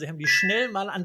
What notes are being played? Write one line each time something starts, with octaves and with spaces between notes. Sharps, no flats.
G#6 A6 B6 E7